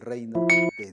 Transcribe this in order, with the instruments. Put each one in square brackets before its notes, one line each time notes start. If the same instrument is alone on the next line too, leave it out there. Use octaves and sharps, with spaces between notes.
[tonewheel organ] F3 E4
[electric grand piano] C#7